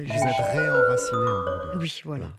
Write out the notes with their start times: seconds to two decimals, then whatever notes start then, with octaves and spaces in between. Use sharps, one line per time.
0.10 E5
0.22 G5
0.39 D5
0.57 C5
0.75 B4
0.98 B4
1.13 D#6
1.27 D6
1.47 C#5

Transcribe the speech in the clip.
Vous êtes réenraciné en Bourgogne. Oui, voilà.